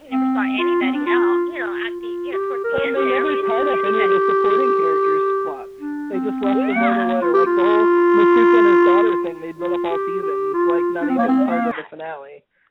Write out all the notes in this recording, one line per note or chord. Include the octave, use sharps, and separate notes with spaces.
C4
F4
C4
D4
F4
F4
F4
G4
A#4
G4
G4
D4
C4
C4
A#3
F4
G4
F4
F4
G4
G4
F4
D4
C4
A#3
C4
A#3